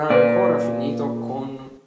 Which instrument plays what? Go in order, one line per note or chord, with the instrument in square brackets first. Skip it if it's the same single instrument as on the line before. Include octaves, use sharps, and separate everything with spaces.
[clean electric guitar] A#2 D5 [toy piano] B4 C5 F5